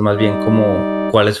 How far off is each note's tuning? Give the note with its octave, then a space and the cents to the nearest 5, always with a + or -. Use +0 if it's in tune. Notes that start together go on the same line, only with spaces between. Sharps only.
G3 +0 D#4 +15 D5 +0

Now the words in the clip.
más bien como cuáles